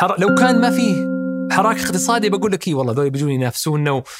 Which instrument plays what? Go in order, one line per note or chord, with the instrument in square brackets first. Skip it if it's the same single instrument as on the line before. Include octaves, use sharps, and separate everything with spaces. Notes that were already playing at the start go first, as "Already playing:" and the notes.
[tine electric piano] F#3 C4 C5 F6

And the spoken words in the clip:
لو كان ما فيه حراك اقتصادي بقول لك اي والله ذول بيجون ينافسونا